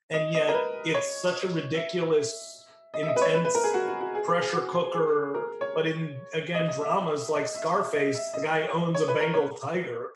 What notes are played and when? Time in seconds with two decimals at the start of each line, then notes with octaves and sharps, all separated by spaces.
0.14 D#5
0.35 D#5
0.49 A#4
0.54 B4
0.94 C#5
1.74 E5
2.94 D#5
3.03 E5
3.08 D#5
3.16 B4
3.22 C#5
3.34 B4
3.45 B4
3.55 A#4
3.64 G#4
3.74 F#4
3.88 F#4
4.01 F#4
4.15 G#4
4.27 G#4
4.42 G#4
4.55 F#4
4.94 G#4
5.34 A#4
5.61 C#5
6.54 D#5
6.68 D#5
6.81 E5
7.35 D#5
7.55 E5
7.74 E5
7.95 D#5
8.15 E5
8.34 D#5
8.94 C#5
9.08 B4
9.20 A#4
9.33 C#5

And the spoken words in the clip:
And yet it's such a ridiculous, intense pressure cooker. But in, again, dramas like Scarface, the guy owns a Bengal tiger.